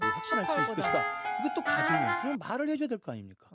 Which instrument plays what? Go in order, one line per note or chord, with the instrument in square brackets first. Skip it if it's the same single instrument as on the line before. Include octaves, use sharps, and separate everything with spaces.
[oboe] A4 [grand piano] A5 B5
[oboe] A4
[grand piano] G5 A5
[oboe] A4
[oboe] G#4 [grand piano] F5 G5
[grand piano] F#5 G#5
[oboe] D4 [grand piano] E5 F#5
[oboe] D#4
[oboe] E4 [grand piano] G#5
[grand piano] F5 G5
[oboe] F4